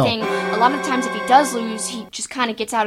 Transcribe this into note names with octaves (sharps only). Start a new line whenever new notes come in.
F#2 F#4 G4 C5 C#6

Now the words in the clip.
of thing. A lot of the times, if he does lose, he just kind of gets out